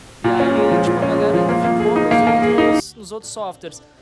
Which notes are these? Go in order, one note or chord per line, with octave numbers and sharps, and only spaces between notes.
A#2
C#4
G#3
F3
A#2
C#4
G#3
F3
A#3
A#3
G#4
D#4
A#3
A#3
G#4
D#4